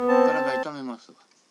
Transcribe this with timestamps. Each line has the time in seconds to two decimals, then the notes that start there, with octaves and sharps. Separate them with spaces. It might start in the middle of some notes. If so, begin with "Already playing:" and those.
Already playing: B3
0.08 C4 A5
0.31 C4